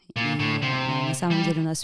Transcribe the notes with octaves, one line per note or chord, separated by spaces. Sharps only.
A#2
A2
C3
G3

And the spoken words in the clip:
И э, на самом деле у нас